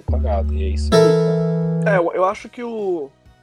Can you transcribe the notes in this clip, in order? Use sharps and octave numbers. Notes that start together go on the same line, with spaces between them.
D2
E3 E4 A4 A#4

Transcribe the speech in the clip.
parada. E é isso aí, cara. É, eu, eu acho que o.